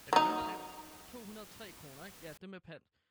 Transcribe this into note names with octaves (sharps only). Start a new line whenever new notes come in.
F#3 D#4